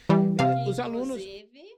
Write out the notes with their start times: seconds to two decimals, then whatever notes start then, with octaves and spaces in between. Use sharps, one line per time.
0.09 E3 G3
0.39 C3 F5